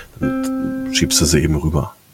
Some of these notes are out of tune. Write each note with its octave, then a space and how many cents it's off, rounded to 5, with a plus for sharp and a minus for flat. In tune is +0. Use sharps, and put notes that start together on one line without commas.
C4 +10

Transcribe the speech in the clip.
dann schiebst du sie eben rüber.